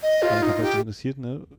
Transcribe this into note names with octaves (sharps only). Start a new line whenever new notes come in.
D#5
F4
D#4
G4